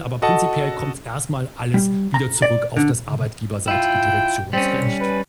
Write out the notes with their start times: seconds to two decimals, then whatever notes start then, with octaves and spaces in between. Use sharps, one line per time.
0.22 F#4 A4 D#5 F#5 A5
1.74 G3
2.14 A#5
2.42 D5
2.76 D3
3.68 E4 F4 G5
4.53 G3 C4 C#4
5.00 B4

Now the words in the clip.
Aber prinzipiell kommt es erstmal alles wieder zurück auf das arbeitgeberseitige Direktionsrecht.